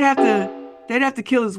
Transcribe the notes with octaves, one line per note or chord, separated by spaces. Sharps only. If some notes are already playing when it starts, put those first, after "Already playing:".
C#4 F#4 G#4 B4 E5 G5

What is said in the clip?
have to they'd have to kill his